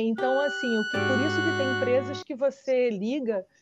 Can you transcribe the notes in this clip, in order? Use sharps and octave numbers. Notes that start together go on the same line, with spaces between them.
G4 F#6
G#2 D4 F#4 G4 D5